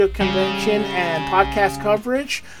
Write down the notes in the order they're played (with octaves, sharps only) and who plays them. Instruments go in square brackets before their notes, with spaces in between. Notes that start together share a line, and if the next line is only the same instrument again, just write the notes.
[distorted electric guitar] C#3 [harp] G3